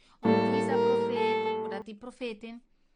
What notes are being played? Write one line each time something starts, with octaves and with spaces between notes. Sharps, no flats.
A2 G3 A#3 A4
A#4
A4